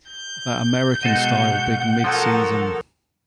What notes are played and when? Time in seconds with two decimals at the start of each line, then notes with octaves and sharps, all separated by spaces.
0.11 G6
1.03 B2 G#3 A4 C5 D#5 F#5
2.04 F3 F#3 A4 A#4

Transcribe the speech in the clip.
that American style big mid-season